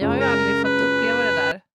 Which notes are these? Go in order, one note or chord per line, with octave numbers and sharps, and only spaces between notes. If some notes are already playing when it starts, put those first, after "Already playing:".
Already playing: F#2 C#3 G#3 C#4 F4
A#4
B4